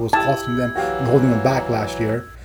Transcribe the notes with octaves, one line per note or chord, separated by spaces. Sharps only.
E4 G4 A5 E6 G#6
E3 F#3 F#4 G4 F5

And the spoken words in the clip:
was costing them and holding them back last year.